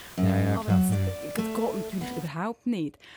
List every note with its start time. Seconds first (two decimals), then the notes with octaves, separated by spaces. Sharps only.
0.18 F#2
0.70 F#3
0.92 D5
1.38 A3
2.01 B3